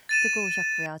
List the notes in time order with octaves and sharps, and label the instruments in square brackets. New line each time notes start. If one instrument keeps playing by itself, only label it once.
[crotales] A6 D#7 E7